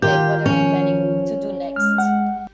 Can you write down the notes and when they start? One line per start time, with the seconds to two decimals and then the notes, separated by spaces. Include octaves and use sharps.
0.02 D#3 F4 G4 A#4 G6
0.46 F3 C#4
1.76 G#3 F6
1.98 F#5